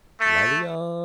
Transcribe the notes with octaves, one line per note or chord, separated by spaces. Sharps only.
A3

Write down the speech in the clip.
ラリア